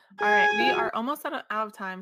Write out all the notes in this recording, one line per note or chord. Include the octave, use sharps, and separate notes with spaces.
G#4 G#5
F4
F#4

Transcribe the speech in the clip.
All right. We are almost out of, out of time.